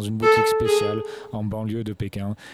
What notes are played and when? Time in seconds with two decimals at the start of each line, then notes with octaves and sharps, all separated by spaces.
0.22 A4
0.66 G#4